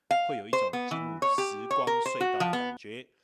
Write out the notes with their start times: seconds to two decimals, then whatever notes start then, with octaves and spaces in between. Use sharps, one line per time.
0.11 F5
0.53 C5
0.73 B3
0.91 E3
1.22 C#5
1.38 G4
1.71 C#5
1.87 A#4
2.06 C5
2.20 F#4
2.40 F3
2.53 B3